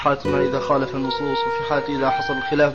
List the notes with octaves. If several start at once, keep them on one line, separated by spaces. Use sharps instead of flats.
F#4 B4
A#4
G5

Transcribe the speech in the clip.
حالة ما إذا خالف النصوص وفي حالة إذا حصل الخلاف